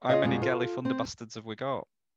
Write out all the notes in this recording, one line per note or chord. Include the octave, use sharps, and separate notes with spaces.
F4 G#4 B4 C#5 D#5 F5
F#2 B2 G3 G#3 F4
F4 A4 C5
C4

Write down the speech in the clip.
How many Gelly Thunderbastards have we got?